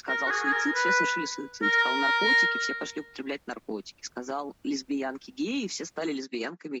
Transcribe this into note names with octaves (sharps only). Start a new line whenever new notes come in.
A#4
F#4
G#4
G#4
A#4
B4
A#4